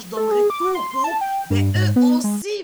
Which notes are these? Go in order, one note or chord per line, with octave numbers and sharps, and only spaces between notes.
A4
G#4
D6
C6
A5
G5
G2
G#2
B3
G#3